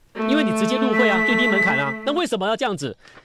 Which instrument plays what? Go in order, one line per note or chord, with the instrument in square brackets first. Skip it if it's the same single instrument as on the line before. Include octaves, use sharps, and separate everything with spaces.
[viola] A3
[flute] B6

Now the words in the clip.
因为你直接入会啊，最低门槛啊。那为什么要这样子？